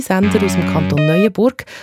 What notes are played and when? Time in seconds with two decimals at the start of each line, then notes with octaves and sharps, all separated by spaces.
0.23 F#2
0.98 D#5